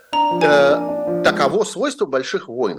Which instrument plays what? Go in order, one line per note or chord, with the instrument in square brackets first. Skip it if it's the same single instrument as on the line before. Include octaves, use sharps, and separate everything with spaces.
[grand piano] D4 [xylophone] A#5
[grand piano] F3
[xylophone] G#5
[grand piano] A#3
D4
D4
F3
G#3